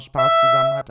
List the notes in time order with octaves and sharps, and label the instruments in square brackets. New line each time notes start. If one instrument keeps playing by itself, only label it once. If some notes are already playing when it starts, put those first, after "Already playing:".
[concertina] E5